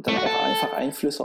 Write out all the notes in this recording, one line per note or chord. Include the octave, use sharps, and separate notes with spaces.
A3
F#4
A4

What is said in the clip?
dann auch einfach Einflüsse